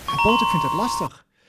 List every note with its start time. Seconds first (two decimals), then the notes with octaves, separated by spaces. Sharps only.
0.08 C#6
0.19 A#5
0.29 C6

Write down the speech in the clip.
Ja, Botik vindt het lastig.